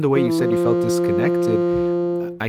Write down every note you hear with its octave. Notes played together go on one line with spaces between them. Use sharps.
F3
E3
F3
F3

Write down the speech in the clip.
the way you said you felt disconnected I